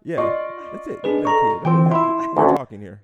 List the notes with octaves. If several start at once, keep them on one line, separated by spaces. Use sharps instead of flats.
F4 D5 D#5 C#6
D4 G#4 B4
A4 A#5 C#6
E3 C4 F4 G5
E4 E5 C6
D2 C#4 F#4 A4